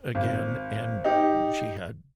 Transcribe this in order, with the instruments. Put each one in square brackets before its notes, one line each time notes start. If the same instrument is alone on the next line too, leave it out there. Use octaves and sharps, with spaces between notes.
[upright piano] G#1
D#4 G4